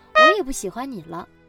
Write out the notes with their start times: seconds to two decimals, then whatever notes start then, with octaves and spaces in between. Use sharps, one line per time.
0.16 D#5